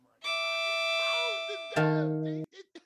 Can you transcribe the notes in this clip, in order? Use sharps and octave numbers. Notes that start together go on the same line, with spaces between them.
E5 D6
D#3 F5 A5